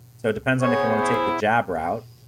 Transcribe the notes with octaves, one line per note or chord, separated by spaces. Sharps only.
B3 G#4 C5 C#5
E4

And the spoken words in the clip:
So it depends on if you want to take the JAB route,